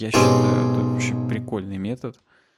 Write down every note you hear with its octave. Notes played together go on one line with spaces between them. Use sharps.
B1 G#2 C4 C#4 G4